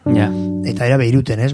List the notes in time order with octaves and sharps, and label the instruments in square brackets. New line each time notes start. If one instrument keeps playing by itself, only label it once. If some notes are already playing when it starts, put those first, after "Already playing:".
[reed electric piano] G2 F#3 D4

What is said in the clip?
Ja. Eta era behiruten, ez?